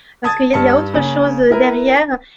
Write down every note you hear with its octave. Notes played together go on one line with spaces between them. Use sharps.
A5 D#6 G#6 A6
G2 A5 C#7
C#3 A#3 C#5
E4 A#4 B4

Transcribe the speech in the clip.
parce qu'il y a autre chose derrière.